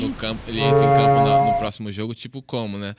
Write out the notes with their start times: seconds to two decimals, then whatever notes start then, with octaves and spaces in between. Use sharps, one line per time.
0.55 C#3
0.70 A4
0.82 F5